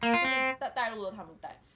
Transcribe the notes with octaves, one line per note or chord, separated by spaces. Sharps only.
A#3
F4
C4